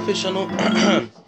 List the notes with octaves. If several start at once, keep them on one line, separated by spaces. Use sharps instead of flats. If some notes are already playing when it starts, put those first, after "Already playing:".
Already playing: A2 F3 C4 F4
G2 F3 G3 C4
A3
F4
E4